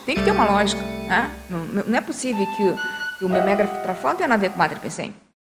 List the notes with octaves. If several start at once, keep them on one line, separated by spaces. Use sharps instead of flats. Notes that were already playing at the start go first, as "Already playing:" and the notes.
C2 G3 A3 A6 C#7 D#7
A5
F#6
F4 G4 D#5 E5 F#5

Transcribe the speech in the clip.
Tem que ter uma lógica. Né? Não, não é possível que, que o meu megatrafol não tenha nada a ver com matepensem.